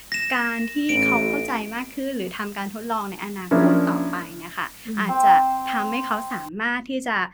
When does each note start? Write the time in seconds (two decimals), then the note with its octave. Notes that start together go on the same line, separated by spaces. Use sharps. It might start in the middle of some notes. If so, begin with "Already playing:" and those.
0.12 A#6 E7
0.89 A1 D7
3.51 F3 A#3 C#4 D4 E4
5.09 C4